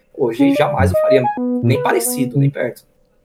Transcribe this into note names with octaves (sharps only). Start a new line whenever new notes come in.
C#4
D5
F#2
D#5
G#5
B3
A#2
B4
A#3
B3
C#3